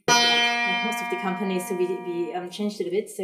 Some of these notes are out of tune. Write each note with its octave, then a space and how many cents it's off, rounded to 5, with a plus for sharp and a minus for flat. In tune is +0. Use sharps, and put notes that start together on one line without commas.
A#3 +30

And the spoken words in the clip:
like like most of the companies so we, we um, changed it a bit so